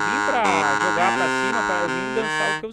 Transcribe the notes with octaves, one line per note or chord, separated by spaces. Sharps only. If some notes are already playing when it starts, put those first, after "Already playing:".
Already playing: G#2
G2
G#2
G#2
A#2
C3
G#2
C3
D#3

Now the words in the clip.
vim pra jogar pra cima, pra, eu vim dançar o que eu